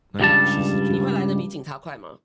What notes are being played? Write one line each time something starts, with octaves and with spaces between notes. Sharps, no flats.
C#2 G2 G3 A5